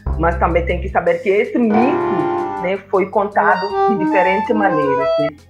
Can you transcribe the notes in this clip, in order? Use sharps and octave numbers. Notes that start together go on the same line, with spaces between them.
C2
G#2 C3 G3 D4 F4 A#4 F#5
G#3
A#5
G4
D#4
A5
D#4
C5
B4
E5